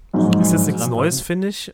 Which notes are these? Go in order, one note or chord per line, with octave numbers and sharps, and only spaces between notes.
A#1 G#2 F#3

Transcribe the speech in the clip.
So ist jetzt nichts Neues, finde ich.